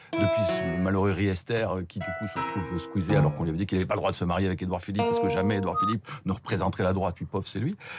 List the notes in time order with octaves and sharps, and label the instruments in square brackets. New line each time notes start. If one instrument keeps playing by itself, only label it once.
[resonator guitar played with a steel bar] E4
F#3
E5 F#5
E3 C4 A#4
[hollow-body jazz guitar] D2 [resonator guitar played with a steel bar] G#5
[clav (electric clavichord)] A#3
[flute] D#6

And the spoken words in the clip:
depuis ce malheureux Riester, qui du coup se retrouve squeezé alors qu'on lui avait dit qu'il n'avait pas le droit de se marier avec Édouard Philippe, parce que jamais Édouard Philippe ne représenterait la droite, puis pauvre, c'est lui.